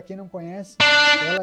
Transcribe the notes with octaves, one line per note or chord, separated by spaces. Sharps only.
D4